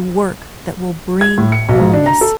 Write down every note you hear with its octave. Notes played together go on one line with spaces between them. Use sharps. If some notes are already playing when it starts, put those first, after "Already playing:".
G#6
A2
C#7
B1
G#2
D4
A#5
A4